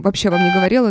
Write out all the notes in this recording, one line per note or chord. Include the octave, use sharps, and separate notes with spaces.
G5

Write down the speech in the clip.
вообще вам не говорила,